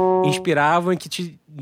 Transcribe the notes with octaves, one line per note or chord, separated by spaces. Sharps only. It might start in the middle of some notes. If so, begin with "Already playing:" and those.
Already playing: F#3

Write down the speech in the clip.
inspiravam e que te